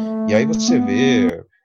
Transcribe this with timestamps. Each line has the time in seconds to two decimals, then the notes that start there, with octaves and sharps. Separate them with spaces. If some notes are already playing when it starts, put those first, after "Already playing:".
Already playing: A3
0.68 B3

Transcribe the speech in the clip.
E aí você vê